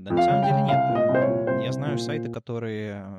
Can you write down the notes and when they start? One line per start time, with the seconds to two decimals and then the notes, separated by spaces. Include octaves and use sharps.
0.10 F2
0.17 F5
0.29 C#3
0.43 G5
0.49 C#3
0.69 C2 F5
0.89 A#2
0.95 D#5
1.09 C2
1.14 C5
1.21 C#5
1.27 A#2
1.47 C2 C5
1.68 C2
1.86 A#2
2.07 A#2